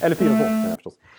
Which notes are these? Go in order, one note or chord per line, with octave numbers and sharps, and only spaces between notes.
A3